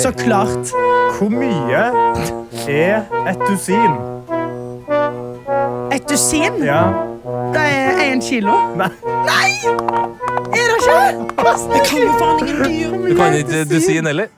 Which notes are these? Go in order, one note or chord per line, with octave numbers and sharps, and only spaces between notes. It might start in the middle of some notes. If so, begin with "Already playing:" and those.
B2
A#2 B4
A#2
A#2 A#4
A#2
B2 A#4
B4
B2 A#4
B2 E4
B2 D4
B2 C#4
B2 D4
E4
A#2 E4
B2
A#2 F#4
A#2 A#4
B2 A#4
A#2 A#4
A#4
B2 B4
A#2 B4
A#2 A#4
A#4
B2 A#4
A#2
B2 G4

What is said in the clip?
Så klart. Hvor mye er et dusin? Et dusin? Ja. Det er én kilo. Nei. Er det ikke? Jeg kan jo faen ingen dyr. Du kan ikke dusin heller?